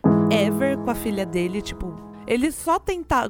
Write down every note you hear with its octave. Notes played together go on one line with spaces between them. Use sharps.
G#2 E3 G#3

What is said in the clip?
ever, com a filha dele. Tipo, ele só tentava.